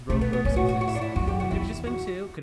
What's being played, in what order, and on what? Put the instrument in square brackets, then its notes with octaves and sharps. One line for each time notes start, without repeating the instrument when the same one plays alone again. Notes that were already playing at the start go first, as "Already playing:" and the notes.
[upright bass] B2 [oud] A3
[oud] B3
B3
[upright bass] A2 [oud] C#4
[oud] F#4
F#4
F#4
E4
D4
E4
[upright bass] F#2 [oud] F#4
[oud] G4
F#4
[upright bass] E2 [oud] E4
[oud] F#4